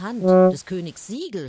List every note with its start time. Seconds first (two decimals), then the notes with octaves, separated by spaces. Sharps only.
0.24 F#3